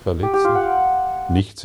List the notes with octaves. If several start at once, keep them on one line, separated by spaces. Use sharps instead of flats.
G4
G4
F4
F#5